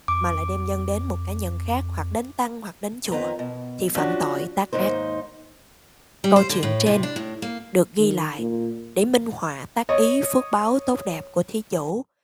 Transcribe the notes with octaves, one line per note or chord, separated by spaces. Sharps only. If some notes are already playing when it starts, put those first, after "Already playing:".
F2 D6
F2 D#3 B3 A#5
B2
F3 C#4 D4 F#4
D#2 G#2 D#4 C5
G3
C5
D3
A2
C3
D4
A2
A#3
D#3
A#2
C#5 D#5